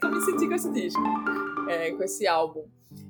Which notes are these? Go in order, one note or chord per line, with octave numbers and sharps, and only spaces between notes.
A3 D4 G4 F6
D6
D6
A3 D4 G4 D6
A3 D4 G4
A3 D4 G4 C6
A5
D6
D4 G4 F6
D6
F6
D4 G4 D6
D4 G4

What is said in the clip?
que eu me senti com esse disco, é, com esse álbum.